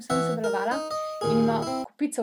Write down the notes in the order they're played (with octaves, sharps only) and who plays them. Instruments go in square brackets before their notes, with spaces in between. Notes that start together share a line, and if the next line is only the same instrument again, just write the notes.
[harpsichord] E3 C#5 E5 F#5
A#4
D#4
D#5
D#2 A#2 G#4
C4 E4